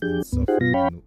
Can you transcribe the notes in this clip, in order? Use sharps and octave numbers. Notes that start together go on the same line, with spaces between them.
F3 D4 G4 G#4 G6
D2 G#2 B3
D#4 F4 G4 G#4 C5 F#5
B2 B3 F4 A#6
C#4 C#5 F5 G5 B5